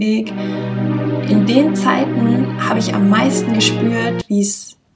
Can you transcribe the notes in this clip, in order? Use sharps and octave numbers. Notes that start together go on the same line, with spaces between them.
B2 G3 D#4
D4
B2 G3 D#4
A#2 F#3
G#4
A#2 F3 A#4